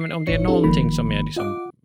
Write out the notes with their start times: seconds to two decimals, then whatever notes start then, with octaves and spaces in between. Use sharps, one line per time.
0.01 C7
0.27 G1 C2 A2 D#4 C#5 C#7
0.48 C#4 D#4 F4 G4 A4
0.64 G1 D#3 F3 A#3 B5
1.36 F4 D#5 F#5 D6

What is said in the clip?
men om det är någonting som är liksom